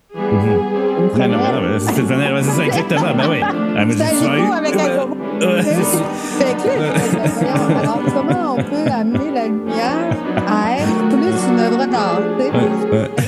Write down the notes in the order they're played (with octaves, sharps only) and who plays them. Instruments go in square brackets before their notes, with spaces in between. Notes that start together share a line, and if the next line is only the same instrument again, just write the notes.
[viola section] E3 G3 B3 G#4
G3 C4
F3 A#3 D4 G4
F#3 A3 C#4 F#4
D3 G3 B3 D4 E4
D#3 F#3 A3 C4 D4
F3 A3 D4
G3 A#3 D4
D3 G3 C4
E3 G#3 C#4 D4
D#3 G3 B3 D4 D#4
D3 F#3 B3 D4 D#4
D3 F#3 A#3 C#4
D#3 G#3 C#4 D4
G3 B3 D4
F3 A3 C#4
G3 B3 D4
F3 A#3 C#4 D#4
F#3 B3 D4
D#3 F#3 A3 F#4
F#3 A#3 D4
F3 A3 D4 G#4
D#3 F#3 A3 C#4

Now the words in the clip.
Mm -hmm. Une non, non, ben c'est ça, exactement. Ben oui. Ah, c'est un avec un robot. Ouais, fait que là, ben, voyons, alors comment on peut amener la lumière à être plus une œuvre d'art, tu sais? Ouais,